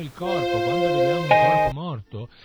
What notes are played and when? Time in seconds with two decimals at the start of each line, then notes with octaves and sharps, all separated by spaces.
0.24 F4 C5
1.31 D#3 D#5 G#5